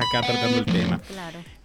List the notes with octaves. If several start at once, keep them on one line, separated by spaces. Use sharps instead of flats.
B5
B3 F#5
A2 F3